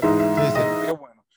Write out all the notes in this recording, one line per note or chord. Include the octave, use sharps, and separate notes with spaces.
G#2 E3 G#3 D#4 E5
E5
E5
D#5